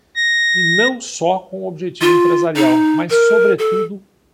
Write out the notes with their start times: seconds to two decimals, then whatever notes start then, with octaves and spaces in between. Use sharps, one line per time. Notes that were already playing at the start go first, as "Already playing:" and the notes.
0.16 A#6
2.01 F4
2.56 D#4
3.10 A#4
3.59 A4